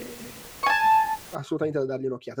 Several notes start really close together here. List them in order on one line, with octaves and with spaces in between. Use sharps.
C#6 G#5 A5